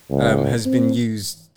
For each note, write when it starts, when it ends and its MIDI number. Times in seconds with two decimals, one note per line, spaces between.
0.10 0.50 37
0.65 0.93 60